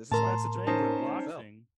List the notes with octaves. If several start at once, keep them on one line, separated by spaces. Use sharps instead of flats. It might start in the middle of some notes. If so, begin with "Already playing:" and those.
A2 A#4 A5 A#5 C6
C#4 D#4 C5 A5